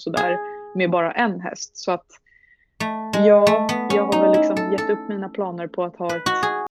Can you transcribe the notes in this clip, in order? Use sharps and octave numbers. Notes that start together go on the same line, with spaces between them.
G#4
A3
G#3
A3
B3
C#4
D#4
E4
A4
A4
B4
F#4
G#4